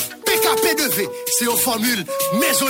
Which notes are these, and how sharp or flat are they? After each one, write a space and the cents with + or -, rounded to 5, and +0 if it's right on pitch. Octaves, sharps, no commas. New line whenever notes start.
A4 +10
B4 -15
C#5 -20